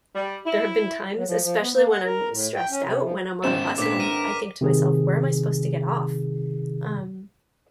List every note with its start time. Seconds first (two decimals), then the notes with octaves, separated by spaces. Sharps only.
0.15 G3
0.46 E4
1.15 F#3
1.27 F3
1.42 F3
1.60 B3
1.73 A#3
1.91 F#5
2.05 A#4
2.30 A2
2.55 G5
2.70 C#4
2.83 C3
3.02 F3
3.44 G#1 C#3 G3 B3 C5 E7
3.78 A#2 B3 C4 D4 D6 B6
4.00 A#4 D#7
4.61 C3 D#3 G#4